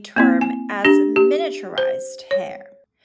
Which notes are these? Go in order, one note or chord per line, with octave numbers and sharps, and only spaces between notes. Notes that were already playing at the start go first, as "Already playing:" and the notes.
A#3 C4 E4
G#5
D4 G4
G4
C5
C#5